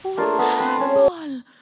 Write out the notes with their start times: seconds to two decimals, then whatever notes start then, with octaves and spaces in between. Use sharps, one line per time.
0.17 A3 A#3 D4 F4 A#4
0.39 B3 B4
0.60 C4 C5
0.80 C#4 C#5